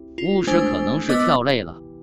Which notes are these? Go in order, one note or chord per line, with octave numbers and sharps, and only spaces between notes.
F4
G#3 A3 D4 C5 G#5
B3 B4 D#5 D6 E6 A6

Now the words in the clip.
巫师可能是跳累了，